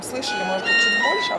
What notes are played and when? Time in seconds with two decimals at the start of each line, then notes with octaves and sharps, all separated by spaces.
0.25 G#5 F#6
0.64 F6 A#6
1.04 B5